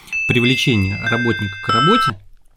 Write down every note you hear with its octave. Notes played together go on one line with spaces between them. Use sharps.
E7
C7
G6
E6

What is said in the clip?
привлечение работника к работе